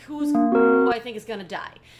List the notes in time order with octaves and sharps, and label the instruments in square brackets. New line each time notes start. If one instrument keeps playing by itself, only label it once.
[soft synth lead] D4
[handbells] A#3
[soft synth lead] C4 [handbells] F#4 A#4